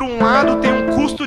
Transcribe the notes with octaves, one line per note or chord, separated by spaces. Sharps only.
A3 C5
D5
E4
A3 C5
E4